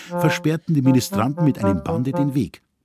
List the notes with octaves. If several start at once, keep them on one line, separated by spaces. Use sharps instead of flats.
F3
F3
G3
F3
G3
E3
F3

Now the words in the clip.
versperrten die Ministranten mit einem Bande den Weg.